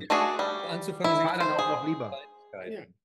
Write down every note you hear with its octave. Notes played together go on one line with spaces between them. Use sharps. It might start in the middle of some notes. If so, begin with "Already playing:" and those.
A3 D4 F#4 G#4
G3
E4
C5
G#4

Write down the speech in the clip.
Ja. So anzufangen, Ich fahre dann auch noch lieber. Kleinigkeiten.